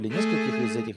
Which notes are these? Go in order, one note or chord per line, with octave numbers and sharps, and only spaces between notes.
A3 G#4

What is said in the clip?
или нескольких из этих